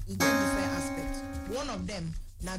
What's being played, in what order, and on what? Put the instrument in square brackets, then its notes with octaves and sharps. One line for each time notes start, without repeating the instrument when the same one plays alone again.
[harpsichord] C4 C#4 D#4 C#5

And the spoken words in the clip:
you get different aspects. One of them, now